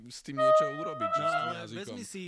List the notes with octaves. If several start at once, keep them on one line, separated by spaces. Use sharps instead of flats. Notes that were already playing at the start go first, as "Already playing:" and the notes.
D#5
E5
E5
E5
F5